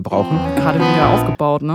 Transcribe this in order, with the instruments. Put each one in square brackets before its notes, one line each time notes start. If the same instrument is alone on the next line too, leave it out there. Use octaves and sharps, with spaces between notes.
[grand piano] F3 [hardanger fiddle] C4
[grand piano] E2
[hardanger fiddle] C#4
[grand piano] C#3
[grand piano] F3 [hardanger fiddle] B3
[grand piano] A#1